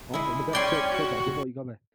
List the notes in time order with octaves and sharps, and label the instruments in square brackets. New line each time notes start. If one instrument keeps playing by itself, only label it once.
[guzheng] G#3 E4
[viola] C#4 [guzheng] D5 G5 C6
[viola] F#4